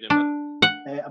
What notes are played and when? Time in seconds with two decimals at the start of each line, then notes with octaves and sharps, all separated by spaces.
0.10 D4
0.62 F#5